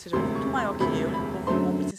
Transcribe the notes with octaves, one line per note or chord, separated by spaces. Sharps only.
E1 D2 C3 C6
C#6
C6
E1 D2 C3 B5
B5
F#2 D3 F#3 A3 C4 C6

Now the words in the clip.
seja muito maior que eu. O povo compre sem